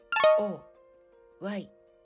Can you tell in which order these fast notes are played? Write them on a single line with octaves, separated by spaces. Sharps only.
F6 A5 C#6 D#5